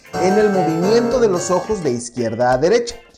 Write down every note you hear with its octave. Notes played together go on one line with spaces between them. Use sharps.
A2 E3 F#3 D4 D#4 F#4
A4 F#5 G5 A#5
D3 D4 F#5
A4
C#2 A#3 C4 A4 C#5 A5
C#5 D5 G5 A#5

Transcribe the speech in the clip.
en el movimiento de los ojos de izquierda a derecha.